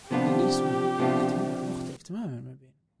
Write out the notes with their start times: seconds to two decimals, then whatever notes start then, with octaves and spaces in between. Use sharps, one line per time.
0.11 C3 F3 B3 D4 F4 G4
0.99 C3 F3 B3 D4 F4